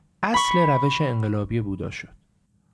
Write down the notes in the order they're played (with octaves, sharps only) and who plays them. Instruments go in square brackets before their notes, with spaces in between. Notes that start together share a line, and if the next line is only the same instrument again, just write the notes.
[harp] B5 C#6